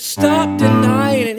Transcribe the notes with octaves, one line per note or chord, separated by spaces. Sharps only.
G2
A2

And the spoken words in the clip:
Stop denying it.